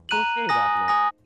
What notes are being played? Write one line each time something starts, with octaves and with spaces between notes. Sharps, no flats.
A#5 F#6 D#7 F#7
G#5 D#6 A#6
G#5 D#6 A#6